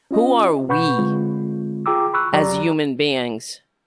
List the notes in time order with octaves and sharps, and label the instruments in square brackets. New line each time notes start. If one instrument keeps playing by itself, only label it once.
[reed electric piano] C#4 F4 D#5
B2 B4 F#5 B5 C#6 G6
D3 G#3 C4 F4
F4 G#4 G5 A#5 D6 E6
B5 C#6 E6 F#6
F2 F#3 G4 D5 A#5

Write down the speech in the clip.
Who are we as human beings?